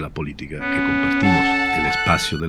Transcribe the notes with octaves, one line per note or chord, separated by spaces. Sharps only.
B3 C#4
A4 F#5 A5
F#6